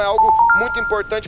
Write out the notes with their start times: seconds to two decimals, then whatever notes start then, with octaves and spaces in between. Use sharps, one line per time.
0.18 A5
0.29 A5
0.39 A#5
0.50 F6